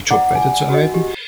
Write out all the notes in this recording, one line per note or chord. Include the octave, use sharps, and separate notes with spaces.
E4 D5 F#5 D6
G#5
F#4 D#5
G4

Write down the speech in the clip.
Job weiterzuarbeiten,